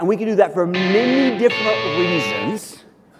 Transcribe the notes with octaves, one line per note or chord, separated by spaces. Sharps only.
G3 F4
A4 C#5